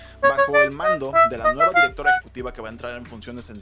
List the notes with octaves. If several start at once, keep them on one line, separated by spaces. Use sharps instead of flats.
C#5
C#5
D5
D#5
E5
D#5
E5
F5
F#5